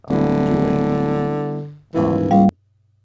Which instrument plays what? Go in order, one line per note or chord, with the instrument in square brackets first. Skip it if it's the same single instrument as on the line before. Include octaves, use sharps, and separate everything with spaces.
[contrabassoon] D1 [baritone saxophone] D3 [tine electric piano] G3 B3 E4
[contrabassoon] D#1 [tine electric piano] G#2 A#3 E4 [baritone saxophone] E3
[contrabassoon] C#2 [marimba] G3 F5